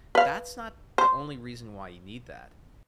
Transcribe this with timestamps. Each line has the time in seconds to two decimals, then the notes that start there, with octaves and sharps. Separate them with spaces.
0.15 B4 F5
0.98 C5